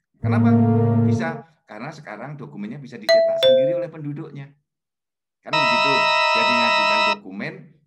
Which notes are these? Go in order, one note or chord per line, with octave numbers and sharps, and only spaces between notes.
A2 C#3 A3 A#3
E5
C5
D#5 E5 A#5 B5 E6